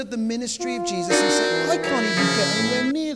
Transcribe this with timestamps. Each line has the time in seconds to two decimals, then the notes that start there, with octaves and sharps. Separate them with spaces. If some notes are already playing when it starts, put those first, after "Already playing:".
0.60 F4
1.10 C4 D4 D#4 F#4 A#4 D5
1.51 E3
1.84 F#3 E4 C#5
2.17 C#3 F3 C#4
2.56 A2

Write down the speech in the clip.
of the ministry of Jesus and say, I can't even get anywhere near